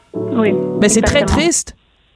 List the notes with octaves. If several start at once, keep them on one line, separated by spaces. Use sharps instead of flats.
A2 F#3 A3 E4 A4
D3 F#3 B3 F#4 B4
B2 B3 E4 A4
E3 A3 E4 B4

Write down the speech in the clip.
Oui. Mais ben, c'est très triste.